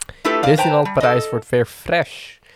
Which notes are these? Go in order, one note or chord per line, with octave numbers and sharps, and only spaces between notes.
A3 E4 F4 G4 A4 B4
G2 D5 F5
B4 C5 G5 A5 A#5
G3
A4 D#5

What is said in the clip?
Disneyland Parijs wordt weer fresh.